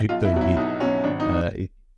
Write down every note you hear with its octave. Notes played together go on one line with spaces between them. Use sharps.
B1 F4
E4
B2 F#3
E4
B1 D#4
B2 F#3 C#4
G#1 D4
D#4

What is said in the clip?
crypto, indeed, uh, it,